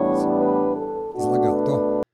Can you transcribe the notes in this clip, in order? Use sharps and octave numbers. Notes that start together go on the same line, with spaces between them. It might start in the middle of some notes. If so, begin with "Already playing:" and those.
Already playing: A2 E3 G3 B3 D4 C#5
B4
A4
B2 A3 D4 F#4
B4